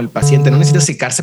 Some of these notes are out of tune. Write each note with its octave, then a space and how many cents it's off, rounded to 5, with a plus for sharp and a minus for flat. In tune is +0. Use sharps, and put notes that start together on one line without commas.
D3 -30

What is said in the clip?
el paciente, no necesita secarse